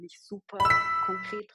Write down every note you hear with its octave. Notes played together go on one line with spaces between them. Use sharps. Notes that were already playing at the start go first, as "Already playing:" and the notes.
B5
E6
B6